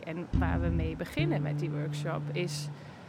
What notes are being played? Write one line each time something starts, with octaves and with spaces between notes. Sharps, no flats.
A1 D#2 C4
D3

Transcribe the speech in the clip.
En waar we mee beginnen met die workshop is